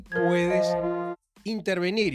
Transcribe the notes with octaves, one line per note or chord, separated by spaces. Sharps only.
F3 A#4 G#6
D#5
F4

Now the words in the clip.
puedes intervenir